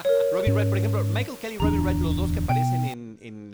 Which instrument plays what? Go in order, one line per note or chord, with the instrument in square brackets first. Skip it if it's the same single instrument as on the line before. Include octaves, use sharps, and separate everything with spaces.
[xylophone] A#4 C#5
[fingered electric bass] G#2 C#4
[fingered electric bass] D1 E2 D4 [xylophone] A#5
[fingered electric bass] B2 [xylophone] G5